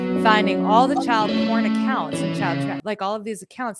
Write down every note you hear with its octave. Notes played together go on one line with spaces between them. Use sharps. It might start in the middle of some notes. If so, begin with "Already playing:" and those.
Already playing: F#3 B3
C#4
C#4
E4
F#3
A3 C#4
E3 C#4
C#3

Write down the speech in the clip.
finding all the oh, child porn accounts and child tra- like all of these accounts,